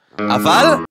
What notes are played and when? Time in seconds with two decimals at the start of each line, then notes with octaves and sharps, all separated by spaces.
0.19 G#2
0.53 E2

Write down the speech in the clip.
נכון. אבל,